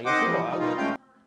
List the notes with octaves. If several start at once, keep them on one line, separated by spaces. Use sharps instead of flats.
D#3 C4 C5 D#5 F#5 D6
E3 F3 G3
G3 D#4
B2 G3 A#3 D#4 F4
G#3 A3 C#4 F5 G5